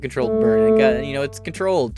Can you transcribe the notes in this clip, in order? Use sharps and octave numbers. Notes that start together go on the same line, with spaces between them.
A3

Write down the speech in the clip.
controlled burn, and got you know it's controlled